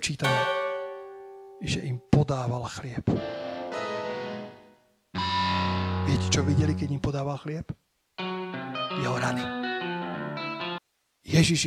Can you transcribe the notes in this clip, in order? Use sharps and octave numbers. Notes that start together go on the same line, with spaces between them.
G4 C#5 D5 F#5 G5 A5
A#2 A3 C4 D4 E4 D5
F2
G#3 A3 E4 A4 B4 D#5 E5 A#5
D#2 B2 G#3
F#2 B5
F#3
C3
D#5
F#3
B2
B3
F#4
F3
F2
D2
E4
F3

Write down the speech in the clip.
čítame, že im podával chlieb. Viete, čo videli, keď im podával chlieb? Jeho rany. Ježiš